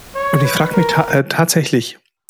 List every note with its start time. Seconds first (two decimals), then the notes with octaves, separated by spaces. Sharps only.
0.15 C#5
0.43 B4
0.72 A#4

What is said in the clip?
und ich frage mich ta äh, tatsächlich,